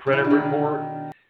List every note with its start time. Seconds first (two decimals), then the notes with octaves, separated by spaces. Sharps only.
0.07 C#3
0.13 E3
0.19 B2
0.25 D3
0.30 D#3